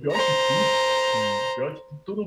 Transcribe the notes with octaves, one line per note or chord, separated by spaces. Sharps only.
C5 A#5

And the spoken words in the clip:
pior de tudo, hum. pior de tudo, todo